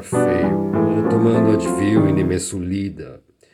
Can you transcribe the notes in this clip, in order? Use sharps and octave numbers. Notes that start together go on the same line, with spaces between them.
B2 G3 B3 D4
G2 E3 G3
A2 E3 G#3
G#2 F3 A#3 C#4
F3 A3 C4 E4
F#3 A3 C4 F4
C3 D#3 G3